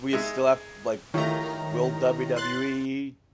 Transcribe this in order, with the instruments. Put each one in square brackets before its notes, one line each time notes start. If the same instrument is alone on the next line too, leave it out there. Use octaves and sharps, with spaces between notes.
[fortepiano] G#3 D#4 E5
[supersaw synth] D#3 A#5 [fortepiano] F3 A3 [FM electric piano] E4 G4 C#5
[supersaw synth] C6 F#6 A6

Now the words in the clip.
we we still have. Like, will WWE